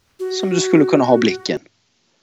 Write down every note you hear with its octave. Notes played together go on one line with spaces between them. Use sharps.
F#4